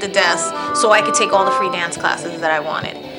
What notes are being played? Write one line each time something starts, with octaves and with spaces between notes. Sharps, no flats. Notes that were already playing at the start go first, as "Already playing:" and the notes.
E4
D4
D4
C4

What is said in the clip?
the desk so I could take all the free dance classes that I wanted.